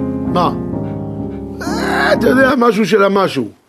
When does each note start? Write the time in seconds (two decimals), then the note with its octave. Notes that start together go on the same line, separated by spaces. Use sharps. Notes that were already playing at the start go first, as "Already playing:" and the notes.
Already playing: F2 C#3 G#3 C4
0.25 C2 A#2 F3 G#3
0.72 G#2 D#3 G3 C#4
1.19 C#2 C#3 G3
1.66 C#2 C#3 F3 G#3 D#4
1.82 G4
1.89 F4
2.13 C2 A#2 G#3 D#4